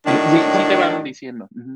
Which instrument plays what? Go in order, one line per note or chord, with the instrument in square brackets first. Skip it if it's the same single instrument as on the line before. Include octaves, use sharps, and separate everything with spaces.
[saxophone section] A2 D#3 F#3 D4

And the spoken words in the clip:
Eh, sí, te van diciendo.